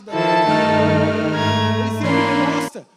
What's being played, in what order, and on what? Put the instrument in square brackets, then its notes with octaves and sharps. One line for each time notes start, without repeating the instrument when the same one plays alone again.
[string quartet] D#3 F3 E4 [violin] A4 A5
[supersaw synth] G2 D#3 F6 [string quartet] A3 D#4
[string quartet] G#2 A3 [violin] A#5 G#6
[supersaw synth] E3 C#4 D4 [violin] A#3 B5 [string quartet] C6